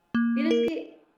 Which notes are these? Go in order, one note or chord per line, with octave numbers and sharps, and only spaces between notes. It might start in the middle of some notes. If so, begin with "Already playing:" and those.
A#3
A#4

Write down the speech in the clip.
Tienes que